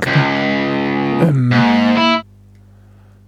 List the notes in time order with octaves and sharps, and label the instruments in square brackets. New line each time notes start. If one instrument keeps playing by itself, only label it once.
[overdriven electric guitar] C#2
[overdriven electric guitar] G#2 [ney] A#3
[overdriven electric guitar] E4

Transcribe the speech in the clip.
Ka- Ähm,